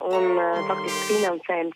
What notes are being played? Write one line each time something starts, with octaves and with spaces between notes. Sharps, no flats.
A4 C#5 E5 F5 A#5 C#6
D#3 G3 C6
G4